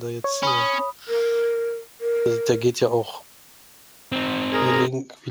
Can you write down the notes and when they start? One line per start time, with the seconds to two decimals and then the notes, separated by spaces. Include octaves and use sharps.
0.24 C#5
0.43 C#4 B5 D#6
1.08 A#4
2.01 A#4
4.12 C4 D#4
4.53 G#4 A#4 A#5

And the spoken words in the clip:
da jetzt. Äh, also der geht ja auch. Wie, wie